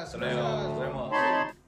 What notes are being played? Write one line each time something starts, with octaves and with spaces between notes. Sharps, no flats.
D2
C3 D#4 C#5 A5 B5 C6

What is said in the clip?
Hasta luego, gracias, nos vemos. bye.